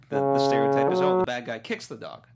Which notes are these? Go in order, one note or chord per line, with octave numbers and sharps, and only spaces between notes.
C#3
F#3